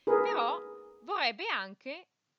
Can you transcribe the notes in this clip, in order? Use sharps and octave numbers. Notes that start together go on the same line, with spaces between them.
G#4 A#4 B4